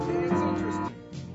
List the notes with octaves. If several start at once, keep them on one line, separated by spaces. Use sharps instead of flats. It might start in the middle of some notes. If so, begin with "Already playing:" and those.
Already playing: D#2 D3 F3 A4
F4
G2 F3 D#4